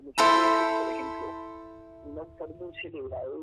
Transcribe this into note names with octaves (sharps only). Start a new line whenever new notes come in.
E4 A4 C5 B5